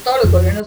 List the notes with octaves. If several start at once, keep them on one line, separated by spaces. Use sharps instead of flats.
F2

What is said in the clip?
todos los gobiernos